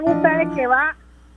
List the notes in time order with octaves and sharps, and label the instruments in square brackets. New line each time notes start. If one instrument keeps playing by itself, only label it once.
[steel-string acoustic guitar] E3 F3 D#5 [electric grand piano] D4